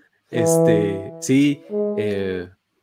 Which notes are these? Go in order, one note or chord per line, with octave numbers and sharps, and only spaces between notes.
E3
G#3